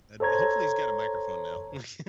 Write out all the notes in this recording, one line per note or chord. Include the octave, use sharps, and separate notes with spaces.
A4 C5 C#5 A#5 G#6